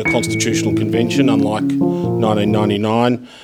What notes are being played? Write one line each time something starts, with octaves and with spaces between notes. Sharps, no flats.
E3 C#7
A2
E3
A2
F3
C#3
F3
C#3
F3
A#2
F3
A#2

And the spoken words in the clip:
a constitutional convention, unlike 1999.